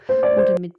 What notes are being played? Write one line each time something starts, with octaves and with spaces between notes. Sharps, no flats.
C5
D5
C5